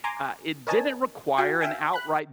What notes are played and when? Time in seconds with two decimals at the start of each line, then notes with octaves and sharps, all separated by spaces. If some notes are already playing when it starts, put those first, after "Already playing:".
0.04 G#5 A#5 C6 D6
0.67 A#4 B4 C#5 D#5 G#5 A5
1.37 F#4 F5 G5 G#5 C#6
1.61 E5 F5 G5 G#5
1.93 B5 F#6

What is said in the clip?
uh, it didn't require an outright